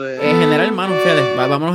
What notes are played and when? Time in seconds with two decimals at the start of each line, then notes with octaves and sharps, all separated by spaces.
0.20 B3 A4
0.86 F#4 D5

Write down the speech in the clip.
De... En general, hermano, fíjate, vámonos